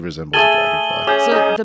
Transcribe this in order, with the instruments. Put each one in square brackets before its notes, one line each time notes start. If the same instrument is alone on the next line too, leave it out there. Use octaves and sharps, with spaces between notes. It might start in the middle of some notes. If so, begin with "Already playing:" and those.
[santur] A3 G#4 A4 [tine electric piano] G#5 A5 [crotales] D#7 F#7 G7
[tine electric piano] C#4 [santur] G#4 [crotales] D6 G6
[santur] D#4 G#4